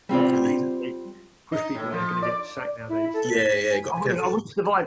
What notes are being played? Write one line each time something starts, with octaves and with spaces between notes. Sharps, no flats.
G3 C4 F4 D5
D#4
A2
F3
D5
E4
A4
B6
G#5
A4